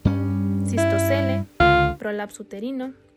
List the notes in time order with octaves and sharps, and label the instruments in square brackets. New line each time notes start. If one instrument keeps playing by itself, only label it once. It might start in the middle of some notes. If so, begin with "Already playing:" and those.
[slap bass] G2 G3 C#4
[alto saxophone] E4
[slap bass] C#2 D3 [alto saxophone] F4